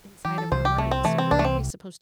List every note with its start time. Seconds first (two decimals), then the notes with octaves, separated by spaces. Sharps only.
0.25 E3 G4
0.38 A4
0.52 C2 C5
0.65 G4
0.78 C3 A3
0.91 C4
1.04 E3 A3
1.18 C4
1.31 C2 D4
1.39 A3
1.44 C4